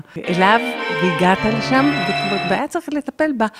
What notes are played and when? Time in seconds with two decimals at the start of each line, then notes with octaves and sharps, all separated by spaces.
0.25 A#3 D#4 G5
0.76 C4 A4 A#4 C5
1.35 D2 C#3 D5 E5 A5
1.74 F4 G4 E6